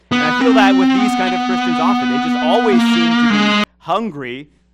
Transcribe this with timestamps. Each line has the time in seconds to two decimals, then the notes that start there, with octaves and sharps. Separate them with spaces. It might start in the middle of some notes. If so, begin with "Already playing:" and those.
0.12 B3
0.41 C4
0.98 B3
2.72 A#3
3.30 G#3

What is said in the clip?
And I feel that with these kind of Christians often. They just always seem to be hungry